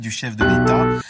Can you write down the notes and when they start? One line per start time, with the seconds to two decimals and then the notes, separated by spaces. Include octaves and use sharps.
0.41 B1 G4 F#6
0.65 A4